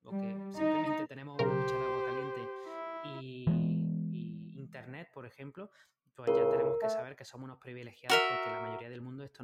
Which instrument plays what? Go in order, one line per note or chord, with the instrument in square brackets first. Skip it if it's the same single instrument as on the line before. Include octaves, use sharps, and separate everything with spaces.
[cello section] G3
D#4
[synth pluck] B1 C#3 A#4 [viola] G4 C5
[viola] E4
[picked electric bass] E3 G#3 B3
[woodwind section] C#2 A2 C#3 [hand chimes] A#4
[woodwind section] A3
[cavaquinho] F#4 A#4 E5